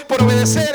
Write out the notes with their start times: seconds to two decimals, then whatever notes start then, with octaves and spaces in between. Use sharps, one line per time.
0.20 A2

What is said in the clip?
por obedecer